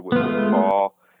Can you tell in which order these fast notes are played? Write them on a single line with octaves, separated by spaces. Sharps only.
B3 F4 A3 G#3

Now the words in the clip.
with, with Paul,